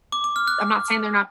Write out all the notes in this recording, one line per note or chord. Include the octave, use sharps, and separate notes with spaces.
D6
D6
F6
F#6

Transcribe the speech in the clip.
I'm not saying they're not